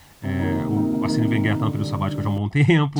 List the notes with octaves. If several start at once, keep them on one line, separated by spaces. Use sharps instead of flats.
C3
D#3 A#3 D#4
C3
D#3 A#3 D#4
C3
D#3 A#3 D#4
C3
D#3 A#3 D#4
D3
G3 D4
D3
G3 D4